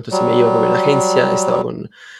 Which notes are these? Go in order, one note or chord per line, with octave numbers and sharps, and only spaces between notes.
F#3 G3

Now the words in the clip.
Entonces me iba con la agencia, estaba con